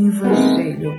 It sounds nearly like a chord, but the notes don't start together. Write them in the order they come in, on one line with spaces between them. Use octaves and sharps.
B3 A#3 G#3 D#4 C3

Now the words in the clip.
Evangelho, a